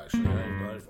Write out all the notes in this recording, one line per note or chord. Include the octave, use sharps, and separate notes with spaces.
A#3
F#2
G2